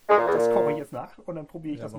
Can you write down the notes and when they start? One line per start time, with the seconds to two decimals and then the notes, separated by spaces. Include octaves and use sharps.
0.09 G#3
0.17 A#2
0.26 E2
0.35 A#2